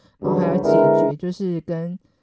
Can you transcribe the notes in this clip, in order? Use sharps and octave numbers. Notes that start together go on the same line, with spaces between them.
D2 G2 C#3 F#3 G3
D3 G#3 B3 E4 A#4